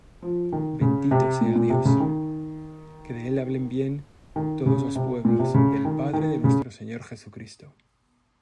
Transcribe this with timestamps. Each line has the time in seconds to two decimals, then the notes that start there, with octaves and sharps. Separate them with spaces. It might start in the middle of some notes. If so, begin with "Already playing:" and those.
0.22 F3
0.52 D#3
0.81 C#3
1.11 C3
1.41 A#2
1.56 A#2
1.70 C3
1.85 C#3
2.00 D#3
4.36 D#3
4.66 C#3
4.96 C3
5.25 A#2
5.39 C3
5.54 C#3
5.85 D#3
6.13 D#3
6.44 C#3